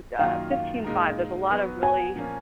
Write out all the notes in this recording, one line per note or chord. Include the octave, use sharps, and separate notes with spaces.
F#2 D#3 F#3 A#3 F4 F5
F5
A#2 G#3 D#4 A#4
F#3 B3 F#4 B4
G#5
A#2 F3 A#3 C#4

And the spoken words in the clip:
uh, 15.5 there's a lot of really